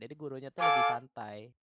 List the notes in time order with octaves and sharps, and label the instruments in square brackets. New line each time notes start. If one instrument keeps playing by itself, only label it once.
[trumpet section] A4 G#5 D6 [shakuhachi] F5